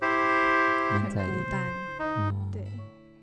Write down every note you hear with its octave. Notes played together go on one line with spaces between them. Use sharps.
E4 G4 C5
C5
D#4